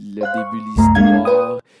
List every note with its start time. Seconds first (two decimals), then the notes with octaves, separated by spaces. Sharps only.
0.21 C5 F5 F#6
0.38 C#6
0.76 C2 F#2 A3 A#5
0.95 G#3 A#3 D4 F5 G#6
1.25 B4 G5 D#6